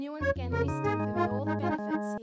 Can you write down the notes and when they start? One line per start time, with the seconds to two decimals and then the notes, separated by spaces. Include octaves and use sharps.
0.21 F2 C#5
0.36 F2
0.52 C#3 A#4
0.68 D#4
0.84 G#2 G#4
1.00 G#3
1.16 G#2 F4
1.31 G#2
1.47 G#3 D#4
1.63 G#3 F4
1.68 D#4
1.78 G#3
1.89 D#4
1.94 G#3